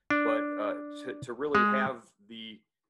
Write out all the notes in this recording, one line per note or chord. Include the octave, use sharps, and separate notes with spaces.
D4
G#3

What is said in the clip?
but uh, to, to really have the